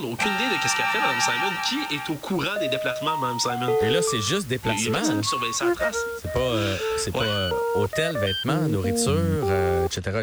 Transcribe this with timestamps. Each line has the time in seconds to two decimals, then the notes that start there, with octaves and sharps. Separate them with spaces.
0.19 G5 A5 A#5 D6 E6 F6
2.56 D#5
3.07 A#5
3.50 F#5
3.68 A4
4.07 D6
4.64 A5
4.85 A4
5.01 D#4
5.25 C#6
5.61 F4
5.79 D#5
5.93 A#4
6.24 D#5
6.51 E4
6.78 A4
7.20 F#6
7.51 A#4
7.93 D#5
8.15 D5
8.27 G6
8.49 D#3
8.84 A#3
9.08 F#2
9.43 G4